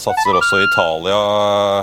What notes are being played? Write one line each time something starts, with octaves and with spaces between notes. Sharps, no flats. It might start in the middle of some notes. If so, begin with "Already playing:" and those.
F#5
A5
B5
D6
F6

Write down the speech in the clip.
Satser også i Italia.